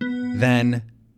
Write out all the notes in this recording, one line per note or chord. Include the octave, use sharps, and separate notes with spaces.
B3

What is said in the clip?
than